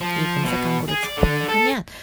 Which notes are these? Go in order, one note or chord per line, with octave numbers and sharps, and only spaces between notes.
F3
B2
G#4
D5
D3
A4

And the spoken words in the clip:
이 검색 광고를 집행을 하면